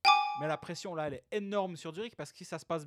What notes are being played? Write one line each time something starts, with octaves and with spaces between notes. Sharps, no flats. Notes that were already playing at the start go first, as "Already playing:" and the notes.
G5 G#5 D6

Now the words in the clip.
Mais la pression là, elle est énorme sur Zurich parce que si ça se passe